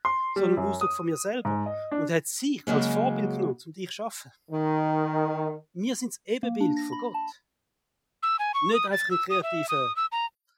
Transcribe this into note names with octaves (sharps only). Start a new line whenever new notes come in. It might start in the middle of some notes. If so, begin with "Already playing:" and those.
C6
G3
F#2
D#6
G#2
D#5
D4
C#3 F#3 G#3 A#3
D#3
A#3
D4
A#6
B5
A5
E6
G#5
C#6
D#6
A6
E6
D#6
E5
D#6
E6
A#5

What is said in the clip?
sondern ein Ausdruck von mir selber. Und hat sich als Vorbild genutzt, um dich zu schaffen. Wir sind das Ebenbild von Gott. Nicht einfach ein kreativer